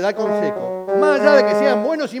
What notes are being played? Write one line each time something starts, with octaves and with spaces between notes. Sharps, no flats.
A3
G#3
F#3
G3
G#3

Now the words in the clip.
da consejo, más allá de que sean buenos y